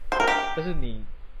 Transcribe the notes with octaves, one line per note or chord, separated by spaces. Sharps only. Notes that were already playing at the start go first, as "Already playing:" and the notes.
C5
A#4
G4